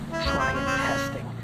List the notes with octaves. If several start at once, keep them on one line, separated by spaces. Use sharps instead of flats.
E4
C#4
C4
C#4
C4
C#4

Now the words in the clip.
trying, testing,